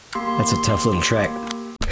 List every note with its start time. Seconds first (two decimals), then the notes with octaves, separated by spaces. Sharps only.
0.15 A#3 G4 C6
0.28 C6
0.39 C6
0.52 C6
0.65 A#3 G4
1.16 A#3 G4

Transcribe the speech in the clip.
That's a tough little track.